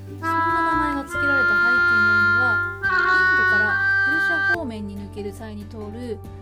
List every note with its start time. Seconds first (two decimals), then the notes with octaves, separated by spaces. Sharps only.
0.23 E4
1.10 F4
2.83 G4
2.90 F#4
2.97 F4
3.05 F#4
3.69 G4